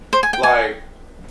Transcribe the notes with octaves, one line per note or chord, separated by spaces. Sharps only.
C5
G#5
G5
G#5